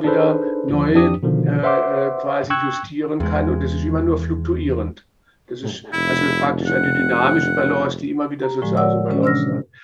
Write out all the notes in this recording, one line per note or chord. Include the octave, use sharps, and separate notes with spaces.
D4 D#4 G#4 A4 B4 C5
D#2 D3 F3
F2 F3 D4 G4 D#6
B2 D3 D#3 F3
B4 C5 E5 F#5 C6 D6
G5 C#6 E6 F#6 G#6
E2 G#3
F1 E4
F#5
G4 A#5
A2 D3 F3 G#3
A#4 C#5 D5 F#5 E6
D#3 E3 G#3 C#4
C3 D4 E6 F6 A#6